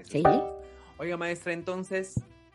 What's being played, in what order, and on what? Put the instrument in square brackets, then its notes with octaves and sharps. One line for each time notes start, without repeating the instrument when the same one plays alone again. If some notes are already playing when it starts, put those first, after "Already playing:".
[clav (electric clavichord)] G4 D5 D#5 F#5 G5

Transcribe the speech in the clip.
eso ¿Sí? Oiga, maestra, entonces,